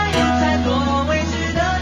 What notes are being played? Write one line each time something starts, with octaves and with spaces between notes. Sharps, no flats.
E3 B3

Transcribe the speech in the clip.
有太多未知的